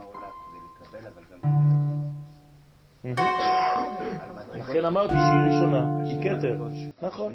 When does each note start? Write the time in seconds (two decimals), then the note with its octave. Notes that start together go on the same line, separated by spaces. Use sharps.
0.14 C6
1.43 D3
3.17 F#4 C5
5.09 D3 F4 F#5